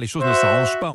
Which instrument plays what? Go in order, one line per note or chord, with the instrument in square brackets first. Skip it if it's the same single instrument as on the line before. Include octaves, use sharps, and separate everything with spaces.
[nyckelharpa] F#4 E5 [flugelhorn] C5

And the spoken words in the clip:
Les choses ne s'arrangent pas.